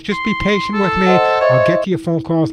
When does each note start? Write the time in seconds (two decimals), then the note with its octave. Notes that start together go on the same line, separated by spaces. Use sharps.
0.12 C6
0.74 A4
1.07 C5 D#5 F#5
1.41 C5 C#5 D#5 E5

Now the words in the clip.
Just be patient with me. I'll get to your phone calls.